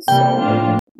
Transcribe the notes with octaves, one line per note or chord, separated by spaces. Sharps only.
C3 E3 G3 A#3 G5
A2 F3 A#3 D4 F4